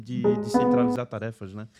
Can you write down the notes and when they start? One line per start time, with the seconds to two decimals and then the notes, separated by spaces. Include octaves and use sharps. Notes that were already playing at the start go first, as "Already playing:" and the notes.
0.24 G#3
0.54 B3